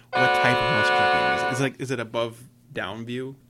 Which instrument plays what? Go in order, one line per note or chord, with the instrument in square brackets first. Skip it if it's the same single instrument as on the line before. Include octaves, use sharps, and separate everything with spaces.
[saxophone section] A3 B3 F#4 C5 D5 F#5